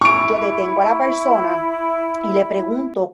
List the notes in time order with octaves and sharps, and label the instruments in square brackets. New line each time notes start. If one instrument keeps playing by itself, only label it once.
[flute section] E4 [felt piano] C#6 D7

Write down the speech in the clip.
yo detengo a la persona y le pregunto